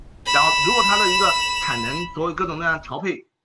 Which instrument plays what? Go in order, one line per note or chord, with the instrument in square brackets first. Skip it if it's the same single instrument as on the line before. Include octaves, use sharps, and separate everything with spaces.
[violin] B5 E7